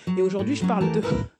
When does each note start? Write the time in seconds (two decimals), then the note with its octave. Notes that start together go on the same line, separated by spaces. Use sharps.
0.07 F#3
0.39 A2
0.61 F#3 C#4
0.81 E2 E3 A3 G4 A#4 A5
1.03 E4 A#4 B4